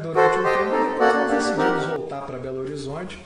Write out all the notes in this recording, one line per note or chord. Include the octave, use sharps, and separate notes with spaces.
F#4 A4 C5
G4 C5 D#5 G5
C4 D#4 A4
A#3 F#4 A4 D5 F#5
A#3 D4 G4
C4 D#4 G4 A#4 F#5